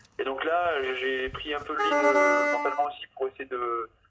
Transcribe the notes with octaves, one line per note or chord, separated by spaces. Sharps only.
G#4
D4
D4
D4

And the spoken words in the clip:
Et donc là, j'ai pris un peu le lead mentalement aussi pour essayer de,